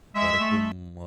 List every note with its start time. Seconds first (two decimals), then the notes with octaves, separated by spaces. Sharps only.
0.15 G#3 E5
0.40 A3